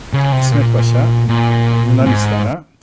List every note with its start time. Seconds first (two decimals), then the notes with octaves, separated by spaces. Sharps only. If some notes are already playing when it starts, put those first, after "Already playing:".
0.13 C#3
0.32 C3
0.52 A#2
1.29 A#2
2.06 G#2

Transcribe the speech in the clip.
İsmet Paşa Yunanistan'a